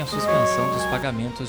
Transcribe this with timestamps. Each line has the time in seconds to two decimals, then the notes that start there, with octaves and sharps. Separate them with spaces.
0.12 G#3 D#5
0.28 F#3 C#5
0.79 G#5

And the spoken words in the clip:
a suspensão dos pagamentos